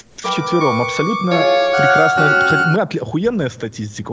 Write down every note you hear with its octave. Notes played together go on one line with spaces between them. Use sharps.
A#4 B4 G5 D6
C#6
F4 G#4 C#5 F5
F#5 F6
C#4 F#4 G4 F6 F#6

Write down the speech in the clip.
в четвером абсолютно прекрасная... Мы охуенная статистика.